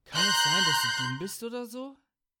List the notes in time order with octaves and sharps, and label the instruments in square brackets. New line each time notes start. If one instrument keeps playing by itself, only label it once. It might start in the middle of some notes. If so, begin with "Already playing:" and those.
[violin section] A#5 C6 F#6 G6